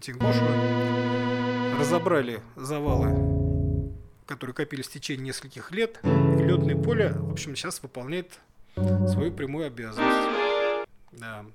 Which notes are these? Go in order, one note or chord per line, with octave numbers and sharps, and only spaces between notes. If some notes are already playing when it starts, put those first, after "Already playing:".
A#2 A#3 B3 D#5
G#1 E2 C#3
G2 C#3 E3 A3
G2 F#3
A#3 C4 D4 D#4 G4
D4 F4 G#4 A#4 D5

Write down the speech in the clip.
Тенгушева, разобрали завалы, которые копились в течение нескольких лет, и летное поле, в общем, сейчас выполняет свою прямую обязанность. Да,